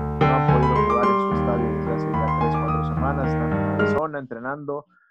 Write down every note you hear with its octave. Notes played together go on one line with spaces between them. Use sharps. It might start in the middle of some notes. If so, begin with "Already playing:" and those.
Already playing: D2
D3 G5
D2 G#5
B5
G#3 C6
D6
G3 C6
D#2
G3
D#3
D#2 B5
C6
D#3 G#5
D6
D#2 D#6
D#2
D#3
G2
G#3 F6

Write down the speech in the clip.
no han podido jugar en su estadio desde hace ya 3, 4 semanas, están en Arizona entrenando,